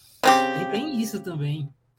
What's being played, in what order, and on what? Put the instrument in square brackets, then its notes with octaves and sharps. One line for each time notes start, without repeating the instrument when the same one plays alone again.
[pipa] C#3 C4 G4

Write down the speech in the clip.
E tem isso também.